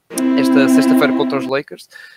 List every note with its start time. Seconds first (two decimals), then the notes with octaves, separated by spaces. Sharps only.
0.11 C4 E4